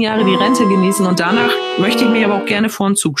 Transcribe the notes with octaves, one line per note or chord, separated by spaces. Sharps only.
E3 B3 C4 C6
E4
F#4 G#4 B4
A#3 D4 A#4